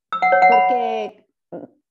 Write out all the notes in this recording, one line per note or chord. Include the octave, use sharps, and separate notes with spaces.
E6
F#5
C#5
F#5
B5